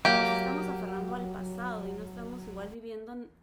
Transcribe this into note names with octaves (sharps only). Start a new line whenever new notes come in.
F#3 A#3 G4